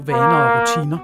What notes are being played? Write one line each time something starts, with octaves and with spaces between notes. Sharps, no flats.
A#3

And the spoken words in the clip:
vaner og rutiner,